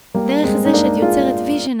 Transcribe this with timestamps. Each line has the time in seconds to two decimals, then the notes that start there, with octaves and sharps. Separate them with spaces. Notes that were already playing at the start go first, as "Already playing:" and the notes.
0.14 G3 A#3
0.43 G#3 C4
0.65 D#4
0.73 A#3 D4
1.02 F4 G#4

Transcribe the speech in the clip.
דרך זה שאת יוצרת vision,